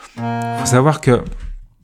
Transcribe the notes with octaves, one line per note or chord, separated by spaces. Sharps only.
A#2 A#3
C3